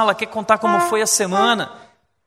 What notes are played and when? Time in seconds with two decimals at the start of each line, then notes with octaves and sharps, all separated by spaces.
0.65 F4
1.34 G4